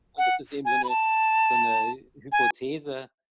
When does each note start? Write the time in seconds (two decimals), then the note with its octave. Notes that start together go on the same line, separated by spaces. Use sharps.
0.18 F#5
0.65 G#5
0.84 B5
0.89 A5
2.32 G#5